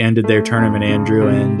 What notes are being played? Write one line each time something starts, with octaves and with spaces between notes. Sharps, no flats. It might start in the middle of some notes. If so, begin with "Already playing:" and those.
A3
F2
C#3
C3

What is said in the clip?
ended their tournament, Andrew. And